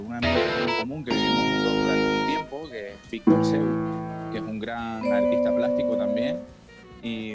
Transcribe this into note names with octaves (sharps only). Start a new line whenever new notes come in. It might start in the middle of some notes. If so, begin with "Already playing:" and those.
E2 C#3 D#4 D5 E5 A#6
D#2 C4 F4 A4 B4
E4 A#5
G#1 A#4
A2 E3
B3 C5 D5